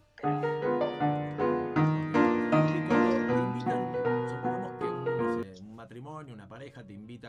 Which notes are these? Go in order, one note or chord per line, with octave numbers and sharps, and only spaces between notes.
D3 G#4
A#4
G#3 B3 F4 B4
D5
D3
G#3 B3 F4
D#3
A#3 D4 F4
D#3 D#5
A#3 D4 F4
B2 B4
F#3 B3
B4
B2 A#4
F#3 B3
F3 G#4
A#4
A#3 F4